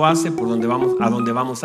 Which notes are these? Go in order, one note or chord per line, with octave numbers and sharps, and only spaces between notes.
E4
F#4
F4
F#4
G#3
D#6